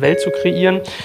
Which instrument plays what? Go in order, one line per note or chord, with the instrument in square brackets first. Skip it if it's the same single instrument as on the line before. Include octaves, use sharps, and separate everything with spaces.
[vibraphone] G#4 C#5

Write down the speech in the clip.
Welt zu kreieren,